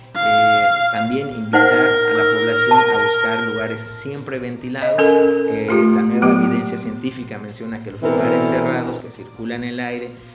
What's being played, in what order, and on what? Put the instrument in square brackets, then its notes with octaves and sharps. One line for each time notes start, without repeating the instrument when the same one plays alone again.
[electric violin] F5
[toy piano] D#4 C5 F#5 [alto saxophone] A#4
[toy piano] E6
A5
[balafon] D#5
C#4 A4 A#4
A3 F4 G4
F#3 B3 G4
[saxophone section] B2 D3 E3 C4 E4 A#4